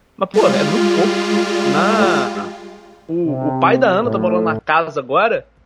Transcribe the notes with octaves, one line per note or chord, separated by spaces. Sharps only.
G3 G#3 F4
C3
A2